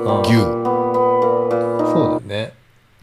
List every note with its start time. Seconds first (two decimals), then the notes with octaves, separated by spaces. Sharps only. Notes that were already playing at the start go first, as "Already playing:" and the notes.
Already playing: A#2 B3
0.08 G3
0.37 A#2
0.65 B3
0.94 B3
1.22 A#2
1.51 A#2
1.79 D#4